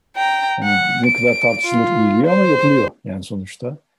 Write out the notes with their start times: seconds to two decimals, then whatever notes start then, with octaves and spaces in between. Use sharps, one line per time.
0.16 G5 A#5
0.63 F#5
1.06 D7
1.66 F4
2.26 C5